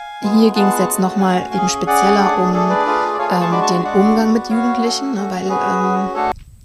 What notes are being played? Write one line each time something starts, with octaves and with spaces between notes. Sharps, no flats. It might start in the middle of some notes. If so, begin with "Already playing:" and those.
Already playing: F5 G#5
G#3 B3 F4 G#4
G#3 B3 F4 G#4 F#5 A5
A3 C#4 F#4
F#5
A3 C#4 F#4 F5 G#5
C#4 G#4
C#4 G#4 D5 F#5
A3 D4 G#4
A3 D4 G#4 A4
B4 D5
A3 F4 G#4
D5
A3 F4 G#4 C#5 F5
B4 D5
A5 C#6
G#3 D4 F#4 B5 D6
A5 C#6
G#3 D4 F#4 D5 F#5
B3 F#4
B3 F#4 C#5 F5
A3 C#4 F#4 A4
A3 C#4 F#4
C#4 F#4 G#4 B4
C#4 F#4
A3 D4 F#4 A4 C#5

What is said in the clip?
hier ging es jetzt nochmal eben spezieller um ähm, den Umgang mit Jugendlichen, ne, weil ähm,